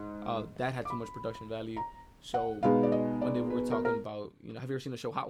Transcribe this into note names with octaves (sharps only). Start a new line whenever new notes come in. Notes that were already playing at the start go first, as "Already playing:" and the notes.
Already playing: G#2
D6
B5
A#5
F#5
B2 G#3 B3 D#4 F5
D5
D#5
D5
B4
A#4
A#4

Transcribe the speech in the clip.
Uh, that had too much production value. So one day we were talking about, you know, have you ever seen the show Hot